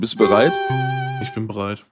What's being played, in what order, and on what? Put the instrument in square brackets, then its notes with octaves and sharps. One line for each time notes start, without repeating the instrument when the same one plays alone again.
[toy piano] F#4 G4 [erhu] G5
[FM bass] C3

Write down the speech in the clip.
Bist du bereit? Ich bin bereit.